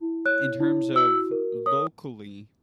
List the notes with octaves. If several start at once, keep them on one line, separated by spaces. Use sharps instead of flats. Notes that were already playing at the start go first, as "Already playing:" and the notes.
Already playing: E4
C#5 F#6
E4
F#4 E6
A#4
C#5 D#6